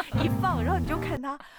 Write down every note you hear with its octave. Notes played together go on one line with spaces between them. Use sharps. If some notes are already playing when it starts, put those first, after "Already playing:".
A#1 G#2 C3 A#3
E2
D#1 D#2